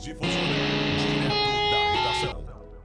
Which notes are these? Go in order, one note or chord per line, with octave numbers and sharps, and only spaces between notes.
F3 C#4
D3 G#3
G#4
F#4 A5